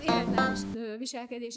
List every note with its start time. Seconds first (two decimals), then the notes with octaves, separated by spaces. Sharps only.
0.08 F3 A#3
0.27 G2
0.38 C4
0.47 G2